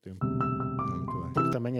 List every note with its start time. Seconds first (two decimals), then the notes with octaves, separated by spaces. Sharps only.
0.21 E1 D2 C3 G3 E6
0.41 E6
0.60 E6
0.79 D6
1.08 C6
1.37 C3 E3 E6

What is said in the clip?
tempo. Ah, muito bem. Porque também